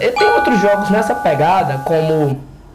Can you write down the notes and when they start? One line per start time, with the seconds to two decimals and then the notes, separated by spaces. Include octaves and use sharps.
0.16 G#5 D6 F#6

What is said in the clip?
E tem outros jogos nessa pegada, como